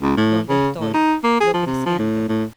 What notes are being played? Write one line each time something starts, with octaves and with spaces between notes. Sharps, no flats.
C#2
A2
C#3
A2
D#4
A#3
G#4
F3
C3
F3
A2
A2